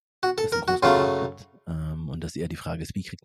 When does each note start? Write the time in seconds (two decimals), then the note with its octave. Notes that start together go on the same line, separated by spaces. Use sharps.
0.23 F#4
0.38 A4
0.52 A#4
0.68 F#4
0.83 F#2 C#3 F#3 A3 F4